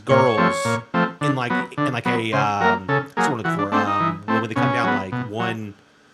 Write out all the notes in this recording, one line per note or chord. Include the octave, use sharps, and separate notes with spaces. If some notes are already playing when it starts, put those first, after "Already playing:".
A#2 C#5
F3 A3 C4
A#2
F3 A3 C4
D3
F#3 B3
D3
F#3 B3
C#3 C5
F#3 A#3 A#4
C#3 A4
F#3 A#3 G#4
E3 F#4
D4
A3 C4 D4
D#4
E3
A3 C4
B2 C#4
F#3 B3
B2
F#3